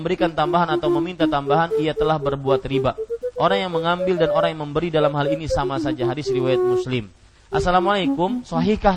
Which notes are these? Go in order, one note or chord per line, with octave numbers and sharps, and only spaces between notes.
E4
F4
F4
F4
E4
D#4
G#4
A4
A4
G#4
G4
G4
A4
A#4
B4
B4
B4
B4
C#5
D#5
D5
C#5
C#5
C5
F#4
E4
D4
D#4
F4
G4
F#4
F4
F#4
G4
F4
C#4
B3
B3